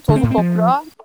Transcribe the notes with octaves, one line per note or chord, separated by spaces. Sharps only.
D3
C4
A2
C4
F3